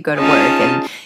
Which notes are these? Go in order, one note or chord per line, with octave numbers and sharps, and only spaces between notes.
C#4 D#4 F4 G#4 A5